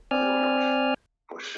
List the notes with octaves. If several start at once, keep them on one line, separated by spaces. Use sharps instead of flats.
C4 D5 G#5 F6